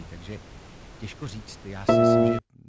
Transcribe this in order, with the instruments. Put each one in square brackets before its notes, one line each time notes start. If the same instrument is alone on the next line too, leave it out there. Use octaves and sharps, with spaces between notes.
[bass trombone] A#2 [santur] E5